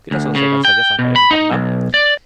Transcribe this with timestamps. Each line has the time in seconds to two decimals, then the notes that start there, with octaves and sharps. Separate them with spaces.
0.11 D2
0.35 C#3
0.65 G5
0.99 B2
1.16 B5
1.31 D#4
1.51 B1
1.94 D5